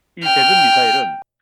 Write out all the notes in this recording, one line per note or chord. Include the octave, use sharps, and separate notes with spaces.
G5 F6